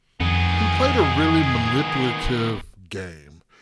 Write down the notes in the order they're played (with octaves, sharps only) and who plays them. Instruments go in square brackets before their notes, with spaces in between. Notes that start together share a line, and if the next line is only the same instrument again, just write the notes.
[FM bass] F2 [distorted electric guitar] D#3 B3 [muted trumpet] G#4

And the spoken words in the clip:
he played a really manipulative game